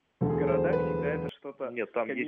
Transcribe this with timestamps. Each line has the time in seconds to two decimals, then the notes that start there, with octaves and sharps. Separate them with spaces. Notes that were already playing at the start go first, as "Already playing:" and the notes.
0.21 E1 D2 D3 A4
0.29 G#4
0.37 A4
0.47 C5
0.73 B4